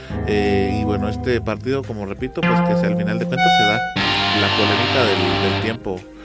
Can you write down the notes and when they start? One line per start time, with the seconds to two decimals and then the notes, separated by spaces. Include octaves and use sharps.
0.10 D#2 G#2 B3
2.43 F3
3.37 F#5
3.96 G2 F4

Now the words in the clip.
eh, y bueno, este partido, como repito, pues, que al final de cuentas se da la polémica del, del tiempo